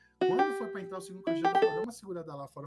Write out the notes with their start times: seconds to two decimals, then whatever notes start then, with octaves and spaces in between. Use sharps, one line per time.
0.21 F#4
0.39 G4
1.27 E4
1.44 G4
1.55 G4
1.62 A4